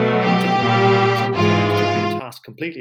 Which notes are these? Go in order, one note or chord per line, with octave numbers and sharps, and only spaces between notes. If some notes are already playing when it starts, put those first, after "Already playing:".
Already playing: B2 F#3 A3
G4
A#2 G3
G#2 E3 G#3 F4
F4